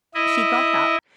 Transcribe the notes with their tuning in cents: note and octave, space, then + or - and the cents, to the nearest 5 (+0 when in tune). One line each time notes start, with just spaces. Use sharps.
E4 +0 D#5 +0